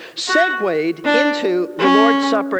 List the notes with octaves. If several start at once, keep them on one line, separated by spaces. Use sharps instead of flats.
F#4
D4
C#4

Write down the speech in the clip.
segued into the Lord's Supper.